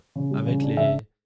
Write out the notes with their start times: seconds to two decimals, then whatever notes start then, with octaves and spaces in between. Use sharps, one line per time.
0.16 C#3
0.31 G3
0.46 C#3
0.61 D4
0.77 C#3 E5